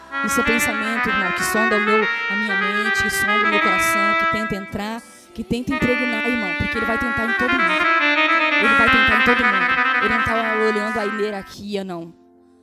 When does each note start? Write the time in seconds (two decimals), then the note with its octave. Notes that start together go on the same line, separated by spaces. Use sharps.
0.12 C#4
0.28 C#4
0.45 D4
0.60 D4
0.72 C#4
0.84 C4
0.95 B3
1.07 C4
1.23 F4
1.39 F#4
1.54 F#4
1.70 G#4
1.86 A4
2.02 A#4
2.49 G4
2.61 G#4
2.72 G#4
2.84 G4
2.96 G4
3.12 G4
3.28 G#4
3.44 E4
3.51 D#4
3.61 E4
5.71 D#4
5.80 D4
6.75 C#4
7.27 G4
7.38 F#4
7.48 F4
7.58 E4
7.68 D#4
7.79 F4
7.84 E4
8.00 D4
8.16 D#4
8.28 E4
8.40 D#4
8.51 D4
8.63 C#4
8.86 C4
9.10 B3
9.18 C4
9.27 B3
9.35 C4
9.43 B3
9.52 C4
9.60 B3
9.68 C4
9.77 B3
9.84 C4
9.93 B3
10.00 C4
10.09 B3
10.17 C4
10.26 B3
10.34 C4
10.43 B3
10.99 C4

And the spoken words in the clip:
Isso é pensamento, irmão, que sonda o meu, a minha mente, que sonda o meu coração, que tenta entrar, que tenta impregnar, irmão, porque ele vai tentar em todo mundo. Ele vai tentar em todo mundo. Ele não está olhando a hierarquia, não.